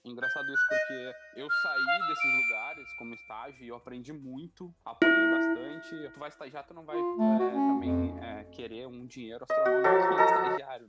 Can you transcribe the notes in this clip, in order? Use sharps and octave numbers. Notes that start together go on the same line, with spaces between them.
G6
F#6
D#5
F6
F6
F5
E6
D7
E4
F4
A3
F#4
C#4
F2
D#5
F#4
F3 F#3 F#4 A4
A4 D#5 A5 A#5